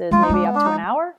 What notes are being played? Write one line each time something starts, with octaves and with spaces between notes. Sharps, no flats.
G#3 F4
D#4
G#3 D4
B3
D4
D#4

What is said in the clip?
is, maybe up to an hour,